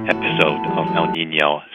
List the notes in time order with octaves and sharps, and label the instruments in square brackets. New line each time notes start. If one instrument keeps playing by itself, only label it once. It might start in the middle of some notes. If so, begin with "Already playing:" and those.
Already playing: [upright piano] A2
[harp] B3 F#4 A4
E3
B3 F#4 A4
[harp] F#3 [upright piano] G3
[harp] A3 D#4 F#4 A4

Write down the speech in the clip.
episode of El Nino.